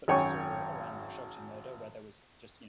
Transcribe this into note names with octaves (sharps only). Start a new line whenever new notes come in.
G#1 F#2 C#5 G5 G#5 C#6